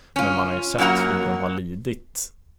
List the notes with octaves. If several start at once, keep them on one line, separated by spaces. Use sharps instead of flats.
C#4 F4
F#2 F#3 A#3 F#5 A#5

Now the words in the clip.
Men man har ju sett hur de har lidit